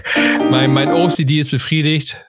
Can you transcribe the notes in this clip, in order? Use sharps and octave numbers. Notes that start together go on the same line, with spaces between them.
A#3 D4
D#4 G4
D#4 G4
D4 F4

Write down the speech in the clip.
mein, mein OCD ist befriedigt.